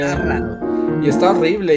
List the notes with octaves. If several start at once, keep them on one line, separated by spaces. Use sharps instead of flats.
D#1 F3 F#3 G6
F5
A#3 C#4 D#4 F4 F#4
D#3
A3 A#3 C#4 D#4 F4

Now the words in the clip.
Está raro. Y está horrible.